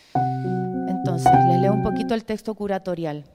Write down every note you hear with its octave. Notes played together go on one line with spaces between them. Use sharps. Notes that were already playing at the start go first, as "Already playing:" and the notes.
C3 F#5
F#3
C4
C3
F#5
C3 G5
F#3
C4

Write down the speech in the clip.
Entonces, les leo un poquito el texto curatorial.